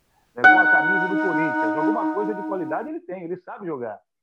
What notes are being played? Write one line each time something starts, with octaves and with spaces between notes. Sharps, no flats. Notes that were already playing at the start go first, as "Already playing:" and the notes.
D#4 F#5